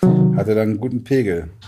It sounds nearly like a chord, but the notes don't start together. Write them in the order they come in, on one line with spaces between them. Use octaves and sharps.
F#3 C3 D#3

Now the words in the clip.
Hatte dann einen guten Pegel.